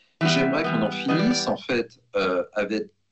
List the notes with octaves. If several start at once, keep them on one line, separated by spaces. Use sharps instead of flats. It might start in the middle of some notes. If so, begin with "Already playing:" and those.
E3 G3 B3 E5
E3 G3 B3
E3 G3 B3 D#5
D5
D5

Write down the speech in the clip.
J'aimerais qu'on en finisse, en fait, euh, avec,